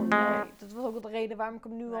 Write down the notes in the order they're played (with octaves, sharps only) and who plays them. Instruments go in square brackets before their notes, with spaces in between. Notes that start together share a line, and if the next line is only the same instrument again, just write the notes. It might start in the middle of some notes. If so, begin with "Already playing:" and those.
Already playing: [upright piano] F3 A3 C4
[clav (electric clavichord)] G#3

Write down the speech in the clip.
doen. Nee. Nee. Dat was ook de reden waarom ik hem nu Nee.